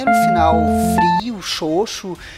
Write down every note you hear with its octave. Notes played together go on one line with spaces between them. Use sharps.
A3 F5
E3
E2
A3
A3
F3
A5